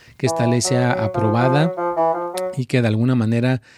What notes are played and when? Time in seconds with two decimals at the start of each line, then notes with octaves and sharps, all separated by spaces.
0.26 E3
0.65 F#3
0.89 F#3
1.14 F3
1.40 F3
1.58 F#3
1.77 F3
1.96 E3
2.14 F3
2.34 F#3